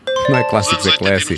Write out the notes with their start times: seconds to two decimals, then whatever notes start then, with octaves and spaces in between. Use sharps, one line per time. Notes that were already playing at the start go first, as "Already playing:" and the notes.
0.07 C5
0.16 C6
0.25 D5
0.34 A5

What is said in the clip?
Não é clássicos, é 80 clássico.